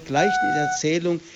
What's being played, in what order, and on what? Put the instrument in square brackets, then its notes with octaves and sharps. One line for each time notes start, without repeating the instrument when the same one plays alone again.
[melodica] F#5